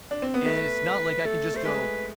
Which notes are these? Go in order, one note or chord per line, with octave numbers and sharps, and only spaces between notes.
D4
C4
B3
A3 B4
A3 A4
A3 C5
G#3 B4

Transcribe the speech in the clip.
And it's not like I can just go